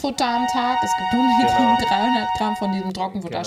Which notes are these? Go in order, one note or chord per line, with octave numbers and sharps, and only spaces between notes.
F#5 A#5